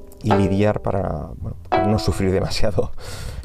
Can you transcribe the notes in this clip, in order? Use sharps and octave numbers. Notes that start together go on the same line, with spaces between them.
G3 A4
E4 F#4